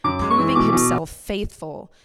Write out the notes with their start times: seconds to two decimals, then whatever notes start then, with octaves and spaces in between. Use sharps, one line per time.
0.04 F#2 D6
0.22 G#3
0.30 C#6
0.38 E3
0.55 B2 D6
0.73 B2